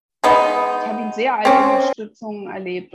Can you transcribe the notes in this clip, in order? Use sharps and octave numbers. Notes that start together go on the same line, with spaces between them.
G#3 B3 D#4
C4 C#4